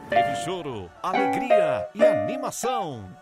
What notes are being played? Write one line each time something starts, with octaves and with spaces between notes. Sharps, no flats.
D5 F5
C#4 B4 F#5 G5
C5 D#5 F5
D4 D5 D#5 F5
G5